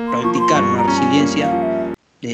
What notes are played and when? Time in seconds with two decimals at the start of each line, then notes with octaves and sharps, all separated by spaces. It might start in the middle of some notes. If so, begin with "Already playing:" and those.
Already playing: A#3
0.08 C6
0.23 F3 C#6
0.35 C#6
0.40 C6
0.55 G2 C#6
0.77 A#5
0.88 C#4
0.98 G#5
1.20 A#3
1.40 F5
1.51 F3
1.62 E5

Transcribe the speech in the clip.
practicar una resiliencia, le